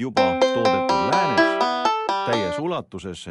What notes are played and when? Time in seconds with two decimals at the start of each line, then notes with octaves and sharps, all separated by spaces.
0.17 C4
0.42 C5
0.65 C4
0.89 G3
1.13 G3
1.38 E4
1.61 B3
1.85 A4
2.09 G3
2.33 D4